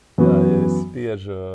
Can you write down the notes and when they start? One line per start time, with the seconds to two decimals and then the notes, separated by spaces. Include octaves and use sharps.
0.18 F#2 E3 B3 F#4